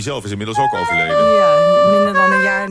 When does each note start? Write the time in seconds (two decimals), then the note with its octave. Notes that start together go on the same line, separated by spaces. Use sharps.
0.55 G#5
0.74 A#4
0.89 F5
1.09 D5
2.14 C#5
2.31 C5